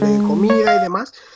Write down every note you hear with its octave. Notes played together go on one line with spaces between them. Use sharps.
G#3
C#5
F5